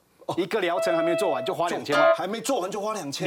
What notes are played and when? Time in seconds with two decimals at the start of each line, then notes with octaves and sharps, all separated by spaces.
0.75 E5
1.92 D4 E4 F4 D#6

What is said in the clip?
一个疗程还没有做完就花两千万，还没做完就花两千。